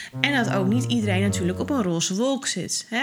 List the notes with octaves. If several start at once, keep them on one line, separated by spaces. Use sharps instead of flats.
C3
C3
A#2
G#2
F#2